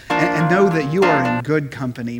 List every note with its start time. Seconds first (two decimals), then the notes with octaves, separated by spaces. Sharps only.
0.10 F3 A#3 D4
0.40 A#2
0.71 A#2
1.02 F3 A#3 D4
1.25 D4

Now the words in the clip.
And, and know that you are in good company.